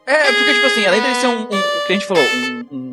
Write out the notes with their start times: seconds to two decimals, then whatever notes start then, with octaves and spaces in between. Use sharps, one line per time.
0.24 G#4
0.90 B3
1.52 D5
2.15 A4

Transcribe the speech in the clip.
É, porque, tipo assim, além dele ser um, um o que a gente falou, um,